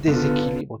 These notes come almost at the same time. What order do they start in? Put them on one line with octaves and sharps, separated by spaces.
D3 B3 F4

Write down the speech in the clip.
déséquilibre